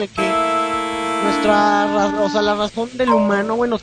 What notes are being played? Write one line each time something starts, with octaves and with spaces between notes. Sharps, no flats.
A3 A#3 E4 E6
D4
D5 A#5 C6